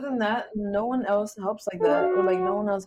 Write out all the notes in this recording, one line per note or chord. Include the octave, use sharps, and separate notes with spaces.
A4
D4
F5
F#4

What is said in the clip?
than that, no one else helps like that, or like no one else